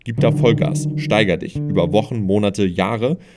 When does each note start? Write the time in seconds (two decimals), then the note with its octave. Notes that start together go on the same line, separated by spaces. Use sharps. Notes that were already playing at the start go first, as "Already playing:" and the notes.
0.18 D3 D#3 F#3
1.55 D3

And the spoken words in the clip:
Gib da Vollgas, steiger dich über Wochen, Monate, Jahre